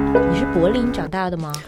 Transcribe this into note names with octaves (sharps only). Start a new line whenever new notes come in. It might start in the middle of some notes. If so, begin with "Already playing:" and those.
Already playing: C#2 C#3
B4